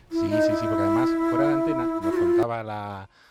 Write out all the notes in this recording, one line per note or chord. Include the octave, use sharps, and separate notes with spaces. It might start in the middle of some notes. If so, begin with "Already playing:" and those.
E4
D#4
E4
E4
F#4
F4